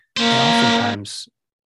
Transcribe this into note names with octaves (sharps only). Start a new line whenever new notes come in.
A#3 C#4 C5